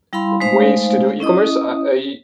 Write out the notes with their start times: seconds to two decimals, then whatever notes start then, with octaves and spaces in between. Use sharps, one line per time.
0.13 G3 E4 F5 B5 C6
0.40 G#3 A3 D#4 C5 F5
1.20 C#4 E4 D#5 D#6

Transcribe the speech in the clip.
ways to do e-commerce. Uh, uh,